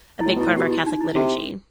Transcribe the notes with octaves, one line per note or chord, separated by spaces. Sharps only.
E4
A2 F#4
B2
E4
A2
B2 G4
F#4
E4
D#4
E4
C3